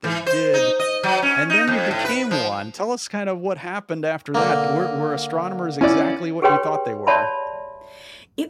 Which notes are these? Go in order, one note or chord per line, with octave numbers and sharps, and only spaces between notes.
E3
C5
D#4
D#5
F#3
C#4
D#4
F2
A2
B4
F3
D3 A#3
C#4 E4 D5
G4 G#4 B4 C#5 G5 C6
C#5 D5 E5 A5 B5 C6